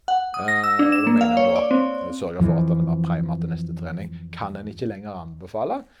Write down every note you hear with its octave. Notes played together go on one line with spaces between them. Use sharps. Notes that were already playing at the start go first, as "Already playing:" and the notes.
F#5
D#6
A#6
E6
D4
E7
A#3
F5
C#5
D5
C4
F2 E3 F3